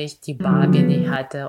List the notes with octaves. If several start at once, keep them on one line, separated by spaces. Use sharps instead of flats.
F#3
D3
F3
B3